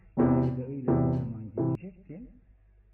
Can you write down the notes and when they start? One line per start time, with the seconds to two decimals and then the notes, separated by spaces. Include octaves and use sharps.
0.17 E1 E2 C3 E3
0.87 E1 E2 C3 E3
1.57 C3 E3